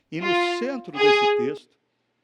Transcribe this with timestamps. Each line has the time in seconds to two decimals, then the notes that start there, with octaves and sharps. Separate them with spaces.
0.22 F4
0.98 G#4